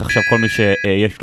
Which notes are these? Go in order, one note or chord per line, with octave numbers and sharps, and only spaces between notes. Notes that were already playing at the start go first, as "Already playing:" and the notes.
G#6 A6 B6 D7 D#7